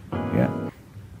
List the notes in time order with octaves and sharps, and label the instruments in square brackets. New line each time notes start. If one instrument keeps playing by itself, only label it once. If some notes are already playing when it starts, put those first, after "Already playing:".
[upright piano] G#2 B2 [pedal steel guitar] E3 A#3 C#4 G#4 B4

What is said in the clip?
Ya.